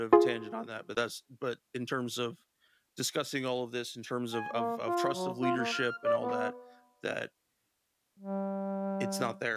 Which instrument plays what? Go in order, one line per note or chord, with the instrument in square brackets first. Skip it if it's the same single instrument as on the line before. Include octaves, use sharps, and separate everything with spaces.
[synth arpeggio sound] F4 G#4
[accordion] G#5
A#3
F4
F#3
F4
A#3
F6
D5
B3
[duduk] G3